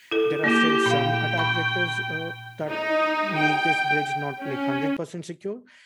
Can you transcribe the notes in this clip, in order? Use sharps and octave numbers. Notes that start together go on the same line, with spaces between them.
E4 A4
A#3 E4 G4 G6
A#2 F5 G5
B5 C#6
D#4
G5
C#4